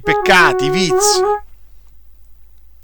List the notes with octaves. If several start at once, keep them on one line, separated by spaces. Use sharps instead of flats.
G#4
F#4
F#4
F#4
G#4
F#4
G#4